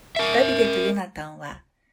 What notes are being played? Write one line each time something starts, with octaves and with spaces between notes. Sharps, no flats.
A#4 E5